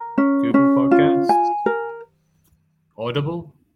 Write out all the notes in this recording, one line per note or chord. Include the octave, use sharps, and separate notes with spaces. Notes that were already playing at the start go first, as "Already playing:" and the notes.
Already playing: A#4
C#4
C#4
F4
G#5
A#4